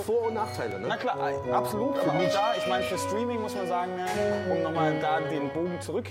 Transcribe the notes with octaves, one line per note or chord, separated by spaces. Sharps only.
B2 F#5
D#5
C#5
B4
C#3
B2 B4
C#4
D#5
C#5
F#5
D#5
D#5
B3
C#4 B4
B3
F#4
G#4
G#3 F#4
F#3
D#3 C#4
C#3
B3
C#4
B3
C#4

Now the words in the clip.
Vor- und Nachteile. Ne? Na klar, absolut, aber auch mich. da, ich meine, für Streaming muss man sagen, ne, um nochmal da den Bogen zurück.